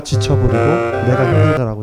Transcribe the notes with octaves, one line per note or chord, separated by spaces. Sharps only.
G#2 C3
G2
C3
A#2
C3
G3
F3
G#2 D#3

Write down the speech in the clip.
지쳐버리고 내가 힘들다라고